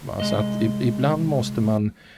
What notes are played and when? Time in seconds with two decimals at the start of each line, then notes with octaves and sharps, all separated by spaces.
0.20 C2 G#3 D#5